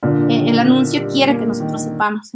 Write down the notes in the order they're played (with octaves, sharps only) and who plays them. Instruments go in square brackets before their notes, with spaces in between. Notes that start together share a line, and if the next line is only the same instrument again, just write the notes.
[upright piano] A#2 D3 [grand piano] A#3
[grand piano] D#3
A#3
G3
A#3
D#3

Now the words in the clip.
el anuncio quiere que nosotros sepamos.